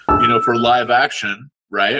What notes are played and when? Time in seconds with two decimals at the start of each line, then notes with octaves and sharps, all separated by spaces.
0.09 E6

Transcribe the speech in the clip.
you know, for live action, right?